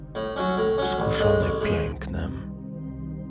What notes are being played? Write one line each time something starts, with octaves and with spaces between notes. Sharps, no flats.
A2
F#3 C#4
A2
F#3 C#4
A1
A2 G#3
A1
A2 G#3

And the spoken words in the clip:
skuszony pięknem,